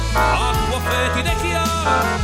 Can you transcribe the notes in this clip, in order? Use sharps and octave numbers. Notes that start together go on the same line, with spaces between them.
G#3 D4 F4 B4 D#5 C#6
A4
B4 C#5 D#5 E5
A4
C4 D4 F4 A4 E5 G5
F#4 A#4 F5 C6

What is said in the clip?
acqua fetida e chiara,